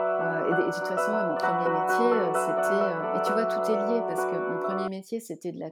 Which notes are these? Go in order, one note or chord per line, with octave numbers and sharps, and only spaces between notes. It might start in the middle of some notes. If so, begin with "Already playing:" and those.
Already playing: F#3 B4 D5 E5 F#5
D4
D4 D5 F#5
F#3
B4 E5
F#3
D5
F#3 F#4 B4
F#4 B4
F#3
F#4 B4
F#3
A4 D5
D4 B4 E5
D5 F#5
F#3
B4 E5
D4
A4 D5
D5
F#3 B4 E5
D4
D5 F#5
F#3
D5
D4 F#4 B4
D4
E5
D5